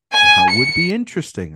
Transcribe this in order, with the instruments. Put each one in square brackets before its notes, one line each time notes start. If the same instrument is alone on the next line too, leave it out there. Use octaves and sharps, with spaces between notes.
[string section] G#5
C#7